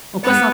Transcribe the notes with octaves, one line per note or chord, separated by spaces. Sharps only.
B3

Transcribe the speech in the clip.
En quoi c'est mm.